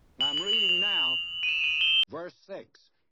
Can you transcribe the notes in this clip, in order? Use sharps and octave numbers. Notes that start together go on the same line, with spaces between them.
F#7
F#7
F7
F7
D#7
E7
F#7
G7